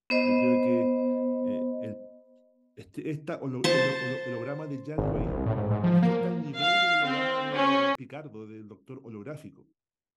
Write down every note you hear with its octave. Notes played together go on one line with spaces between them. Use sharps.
B3 C5 D#5
C5 A5
G#1
E1
C2
A2
G#2
G#2
F3
A#3
F5
C4
C#4